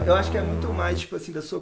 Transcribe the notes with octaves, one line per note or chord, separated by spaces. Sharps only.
E2